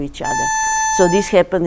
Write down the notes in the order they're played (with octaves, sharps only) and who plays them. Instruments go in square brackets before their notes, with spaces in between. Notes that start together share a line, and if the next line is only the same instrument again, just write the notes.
[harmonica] A5